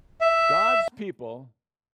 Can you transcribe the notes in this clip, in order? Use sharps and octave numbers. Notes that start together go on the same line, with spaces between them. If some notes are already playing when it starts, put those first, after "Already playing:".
E5